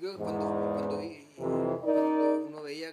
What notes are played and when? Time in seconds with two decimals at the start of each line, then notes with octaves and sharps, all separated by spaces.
0.18 E2 G#2
1.38 F2 C3 E3
1.84 D#4 A#4 D5